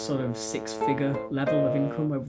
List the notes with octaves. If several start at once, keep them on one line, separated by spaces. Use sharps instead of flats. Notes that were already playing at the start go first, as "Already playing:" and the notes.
Already playing: A2
A4
C5
A#2 C5 D#5